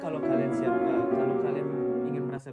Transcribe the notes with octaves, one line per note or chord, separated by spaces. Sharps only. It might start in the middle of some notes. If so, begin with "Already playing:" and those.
Already playing: C#4
B2
E4
A#3
F#3 E4
F4
C#4
E4
B2 F4
A#3 G4
F#3
C#4
B2
A#3
F#3